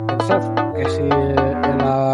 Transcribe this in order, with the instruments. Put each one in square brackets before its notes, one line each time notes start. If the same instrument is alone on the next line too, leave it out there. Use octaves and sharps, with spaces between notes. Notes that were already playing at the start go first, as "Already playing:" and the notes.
Already playing: [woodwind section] A2
[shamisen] F#4
E4
[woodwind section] A2 [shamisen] B3 D4
[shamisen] D4 F#4
[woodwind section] F#2
[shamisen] E4 G4
[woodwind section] E2 [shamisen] D4 F#4
[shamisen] D4 F#4
[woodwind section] E2
[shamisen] D4 F#4
F#4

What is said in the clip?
Pensad que si el,